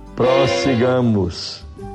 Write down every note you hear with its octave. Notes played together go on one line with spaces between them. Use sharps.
C4 F4 B4 C#5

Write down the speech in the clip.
Prossigamos